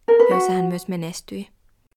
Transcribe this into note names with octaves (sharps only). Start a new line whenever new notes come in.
A#4
B4
F#4